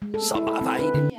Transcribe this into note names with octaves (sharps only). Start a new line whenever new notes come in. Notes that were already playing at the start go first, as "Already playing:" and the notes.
G#3
A4
E4
A4
C4
B4
D3